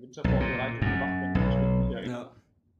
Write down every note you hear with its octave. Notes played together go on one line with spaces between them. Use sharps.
B1
A#2
F#2
B1